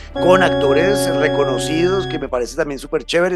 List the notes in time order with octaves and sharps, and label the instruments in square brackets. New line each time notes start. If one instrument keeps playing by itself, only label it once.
[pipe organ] C3 F#4 G#6 [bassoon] C#4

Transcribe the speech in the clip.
con actores reconocidos que me parece también súper chévere.